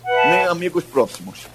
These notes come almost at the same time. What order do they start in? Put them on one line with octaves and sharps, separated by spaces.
F#5 B4 E5 A5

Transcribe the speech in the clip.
nem amigos próximos.